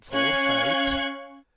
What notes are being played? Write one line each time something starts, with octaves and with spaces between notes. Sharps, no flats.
C#4 F5 C#6 F#6 G#6